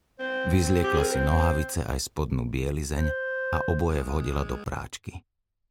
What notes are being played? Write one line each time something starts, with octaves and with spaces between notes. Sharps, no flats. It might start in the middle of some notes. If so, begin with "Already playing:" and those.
C4 C5
G4
G#4
A#4
C5
C5
G#3